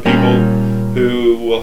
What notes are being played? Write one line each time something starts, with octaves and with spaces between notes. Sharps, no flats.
A#2 G3 A#3 C#4